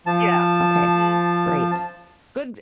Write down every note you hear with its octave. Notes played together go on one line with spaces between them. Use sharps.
F3 A5